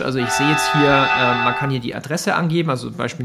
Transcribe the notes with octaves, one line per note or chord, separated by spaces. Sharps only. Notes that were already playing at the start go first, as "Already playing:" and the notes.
G4 E5 F#5 G#5 A5 D#6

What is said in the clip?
Also ich sehe jetzt hier, äh, man kann hier die Adresse angeben, also zum Beispiel